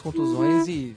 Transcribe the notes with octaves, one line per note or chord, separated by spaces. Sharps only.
E4
E4